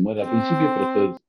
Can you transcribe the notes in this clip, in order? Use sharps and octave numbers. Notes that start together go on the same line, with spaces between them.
C4